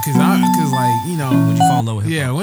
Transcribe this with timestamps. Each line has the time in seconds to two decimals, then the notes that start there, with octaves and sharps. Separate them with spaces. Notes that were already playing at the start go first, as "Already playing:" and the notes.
Already playing: A5
0.15 F#3 B3
0.43 A5
0.73 A5
1.31 E3 C#4
1.60 F#5